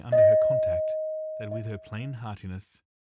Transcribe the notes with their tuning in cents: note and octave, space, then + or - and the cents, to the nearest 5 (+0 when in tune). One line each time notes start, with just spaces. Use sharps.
D#5 +10
D#5 +30